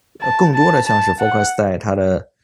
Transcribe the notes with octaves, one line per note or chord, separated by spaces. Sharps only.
A5
A5
A5
F#5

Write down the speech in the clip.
呃更多的像是 focus 在它的